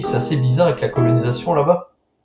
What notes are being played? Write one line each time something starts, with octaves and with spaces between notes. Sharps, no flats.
E2 D#3 G#3 G4
E2 D#3 G#3 E4